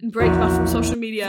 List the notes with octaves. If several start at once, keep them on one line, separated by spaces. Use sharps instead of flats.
A#1 E2 F#4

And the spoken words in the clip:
einen Break macht von Social Media.